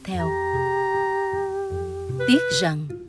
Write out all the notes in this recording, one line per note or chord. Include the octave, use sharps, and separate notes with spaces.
G4 A#5
B4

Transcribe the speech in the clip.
theo tiếc rằng